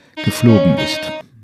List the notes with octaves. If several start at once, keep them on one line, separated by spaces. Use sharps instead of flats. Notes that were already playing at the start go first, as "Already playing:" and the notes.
D#4
C#4
D#4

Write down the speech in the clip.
geflogen ist.